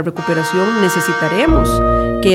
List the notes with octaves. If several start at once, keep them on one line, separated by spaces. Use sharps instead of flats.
A#3 D#4
A1 A#2 D#5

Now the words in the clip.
recuperación necesitaremos que